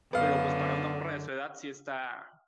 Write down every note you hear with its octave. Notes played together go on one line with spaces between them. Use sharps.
F#2 D3 B3 F5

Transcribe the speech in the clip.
pero pues para una morra de su edad sí está,